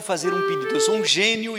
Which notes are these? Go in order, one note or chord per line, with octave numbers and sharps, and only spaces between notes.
G4
A4